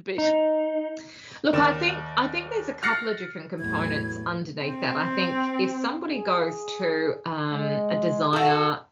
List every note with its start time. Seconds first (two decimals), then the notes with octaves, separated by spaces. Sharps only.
0.18 D#4
1.53 D#2 A#4 D5 E7
2.83 F6 F#6 A6 A#6 C7 C#7
3.59 E2 A2 E3 F#3 G#6
4.65 C4
6.12 G#4
7.52 G#3
8.33 F#4 A4